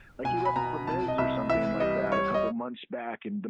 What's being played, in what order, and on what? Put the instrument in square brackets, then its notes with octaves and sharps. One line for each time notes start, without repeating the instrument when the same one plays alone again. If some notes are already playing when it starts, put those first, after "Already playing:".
[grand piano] B2 G#5
B5
B2 A#5
C2 A5
D#5
C2 E5
E3 E5
G3 D#5
G3 C#5
D#5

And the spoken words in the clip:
Like he wrestled the Miz or something like that a couple months back, and the